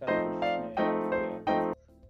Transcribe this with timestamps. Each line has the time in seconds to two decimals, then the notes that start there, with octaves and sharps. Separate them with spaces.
0.07 F3 A3 C4 D#4 C5 D#5
0.42 D5 F5
0.77 F3 A3 C4 D#4 D#5 G5
1.12 C5
1.47 F3 A3 C4 D#4 D#5 G5